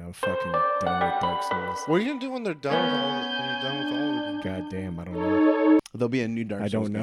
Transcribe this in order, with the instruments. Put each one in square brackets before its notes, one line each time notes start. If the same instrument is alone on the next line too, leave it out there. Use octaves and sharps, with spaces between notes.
[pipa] C5
D5
F#5
G3
B5
B4
[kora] B3 C#4 C#5 [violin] G#5 G6
[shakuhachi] D4
[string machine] D#4 A4 C#5